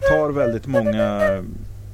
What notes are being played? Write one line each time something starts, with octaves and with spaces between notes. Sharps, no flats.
C#5
D5
C#5
D5
D5
D#5
D5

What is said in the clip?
tar väldigt många,